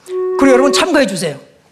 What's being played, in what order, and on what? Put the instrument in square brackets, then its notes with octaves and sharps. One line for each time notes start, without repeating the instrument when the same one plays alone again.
[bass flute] F#4